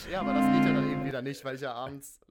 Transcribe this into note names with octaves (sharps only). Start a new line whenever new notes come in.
D3 G#3 C4 F4